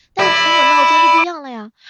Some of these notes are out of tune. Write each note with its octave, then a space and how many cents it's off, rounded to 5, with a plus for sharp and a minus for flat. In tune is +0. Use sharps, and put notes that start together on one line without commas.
E4 +0 D5 +30